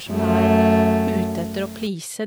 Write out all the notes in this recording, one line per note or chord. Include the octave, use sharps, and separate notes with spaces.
F#2 A3